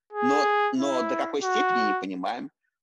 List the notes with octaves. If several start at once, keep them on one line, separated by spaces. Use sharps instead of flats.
G#4
E4
F#4